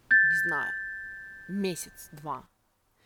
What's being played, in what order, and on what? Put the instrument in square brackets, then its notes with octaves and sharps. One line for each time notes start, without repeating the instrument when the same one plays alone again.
[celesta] G6 A6